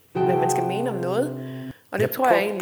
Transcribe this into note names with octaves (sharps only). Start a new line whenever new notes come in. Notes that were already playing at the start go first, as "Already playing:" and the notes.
C3 F#4 G#4 G5 A5